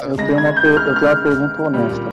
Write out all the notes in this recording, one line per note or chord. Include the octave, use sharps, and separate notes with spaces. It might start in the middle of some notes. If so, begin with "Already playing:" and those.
C#3 G#3 A#6
G#6
G6
F6
F6
A#2 G3